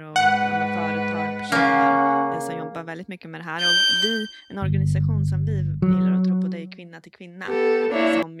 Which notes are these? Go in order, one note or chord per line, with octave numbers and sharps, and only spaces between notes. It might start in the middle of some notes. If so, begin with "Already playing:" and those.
G#2 B4 F#5
C#3 A#3 C#4
G6
G1
F#3
B3 G4 A4
A#3 D4 E4 C#5 E5